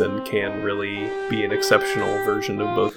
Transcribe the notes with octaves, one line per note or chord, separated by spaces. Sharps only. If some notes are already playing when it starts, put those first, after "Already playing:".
Already playing: C4
D#4
G4
G4
F4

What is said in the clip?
and can really be an exceptional version of both